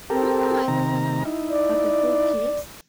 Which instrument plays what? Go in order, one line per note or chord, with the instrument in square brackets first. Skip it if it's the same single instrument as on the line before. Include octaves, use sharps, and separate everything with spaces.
[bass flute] C4 [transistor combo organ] G4 A4 A#4
[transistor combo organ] C3 D#3 A#5
D#4 E4
[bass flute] D5